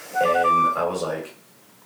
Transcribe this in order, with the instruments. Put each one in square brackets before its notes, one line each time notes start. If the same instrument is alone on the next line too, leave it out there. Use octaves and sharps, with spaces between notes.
[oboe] F#5
D5
F#5
D6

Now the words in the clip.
and I was like,